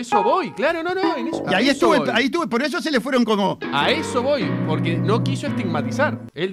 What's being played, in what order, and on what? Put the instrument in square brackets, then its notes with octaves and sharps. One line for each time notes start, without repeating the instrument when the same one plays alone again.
[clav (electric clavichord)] G#4 A#4 [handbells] G#5
[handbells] E4 B5
[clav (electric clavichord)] G1
[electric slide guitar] B3 E4 G#4
G2 G3 E4 A4 A#4 A#5
B2 F3 F#3 B3 C#4 D#4
A2 B3 C4